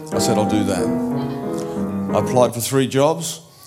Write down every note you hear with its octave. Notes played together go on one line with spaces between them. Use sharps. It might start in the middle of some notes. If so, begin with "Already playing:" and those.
Already playing: D#3
G3 A#3 E4 G4
E2
B2 A#3 E4
C#3
E3 G#3
G2
D#3 G#3 D#4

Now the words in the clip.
I said, I'll do that. I applied for three jobs,